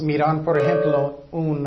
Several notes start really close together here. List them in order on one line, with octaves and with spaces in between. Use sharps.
A4 C#5 D5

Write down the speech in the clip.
miran, por ejemplo, un